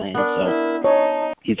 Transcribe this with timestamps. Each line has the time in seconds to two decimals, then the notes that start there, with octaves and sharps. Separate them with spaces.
0.14 B3 D4 A#4
0.47 E4
0.84 D#4 C#5 A5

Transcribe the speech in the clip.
anything, so he's